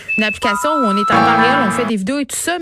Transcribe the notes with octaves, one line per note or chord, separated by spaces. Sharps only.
E7
B5 D#6 F6
E6
A2 E3 A#3 C#5 D5 F5 G5 G#5
B5 G6 A6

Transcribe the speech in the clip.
une application où on est en temps réel, on fait des vidéos et tout ça,